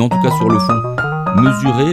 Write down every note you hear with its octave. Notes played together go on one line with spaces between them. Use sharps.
F#3 A#5
D#3 B5
F3
F#3 D6
A#2 D#6
B2
F6
D3
D#3
F#3 D#6
D#6
G#3 F6
A#3 G#5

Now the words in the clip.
en tout cas, sur le fond, mesurer